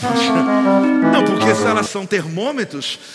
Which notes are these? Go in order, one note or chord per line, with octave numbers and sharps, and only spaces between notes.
B3
A#3 C4
A3 C4
G#3 C4
G3 C4
D#4
E3 A3
G#4
A2 A3
G#2 G#4